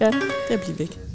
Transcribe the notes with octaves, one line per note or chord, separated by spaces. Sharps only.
C#4
G4
C#5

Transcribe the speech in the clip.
Ja. Det er at blive væk.